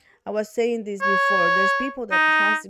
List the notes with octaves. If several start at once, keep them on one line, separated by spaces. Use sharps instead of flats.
C#5
D#4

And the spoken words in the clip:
I was saying this before. There's people that has